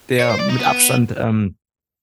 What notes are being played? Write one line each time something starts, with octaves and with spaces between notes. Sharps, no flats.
C#5
C5
D5
D#4
B3